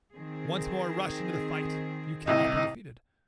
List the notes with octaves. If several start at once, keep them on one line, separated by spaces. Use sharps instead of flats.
D#3 C4 G#4
C2 A2 C3 D#5